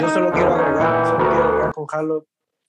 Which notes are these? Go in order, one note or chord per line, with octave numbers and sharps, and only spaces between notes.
D#4
E2 D3 F3
C#4 D#4
A#2 E3 F#5 G5
D2 E3 B3 F#4 A#4